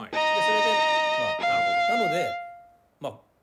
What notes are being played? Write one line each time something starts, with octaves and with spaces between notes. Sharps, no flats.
D#5 A#5
F5